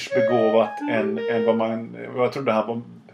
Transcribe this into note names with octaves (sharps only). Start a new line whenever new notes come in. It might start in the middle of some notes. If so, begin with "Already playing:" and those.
C#5
D#5
G#5
D4
G4
A#4
A3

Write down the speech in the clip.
än, än vad man vad jag trodde han var